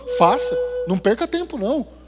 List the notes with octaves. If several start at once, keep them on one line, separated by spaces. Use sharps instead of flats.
B4